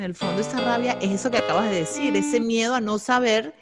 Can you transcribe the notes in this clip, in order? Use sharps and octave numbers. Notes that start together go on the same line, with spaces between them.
D3 B3 G4
B1 G#3 C5
G#2 G#4
D4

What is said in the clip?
el fondo esa rabia es eso que acabas de decir, ese miedo a no saber